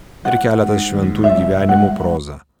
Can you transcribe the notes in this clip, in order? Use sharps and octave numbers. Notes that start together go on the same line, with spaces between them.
F#5
G#2
F1 D#2 G#2
F1 G3 E5
E2 G3 G#3 F#5